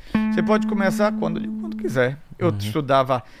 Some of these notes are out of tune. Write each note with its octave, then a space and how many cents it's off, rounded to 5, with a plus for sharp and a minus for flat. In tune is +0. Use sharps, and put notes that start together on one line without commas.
A3 -25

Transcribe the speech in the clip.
Você pode começar quando? Digo, quando quiser. Eu Uhum. estudava